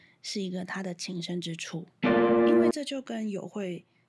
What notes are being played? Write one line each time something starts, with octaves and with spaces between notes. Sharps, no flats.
A3 A#3 F4 D5